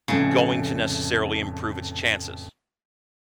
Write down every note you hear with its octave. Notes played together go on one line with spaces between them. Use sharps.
F1 F2 A2 C#3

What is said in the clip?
going to necessarily improve its chances.